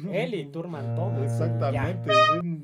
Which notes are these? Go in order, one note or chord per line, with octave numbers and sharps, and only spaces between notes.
A#2
D#5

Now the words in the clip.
Él y Turman Thomas. Exactamente, sí,